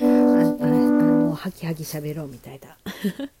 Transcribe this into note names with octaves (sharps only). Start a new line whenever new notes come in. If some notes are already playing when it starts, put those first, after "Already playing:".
Already playing: B3 D4
B3 D4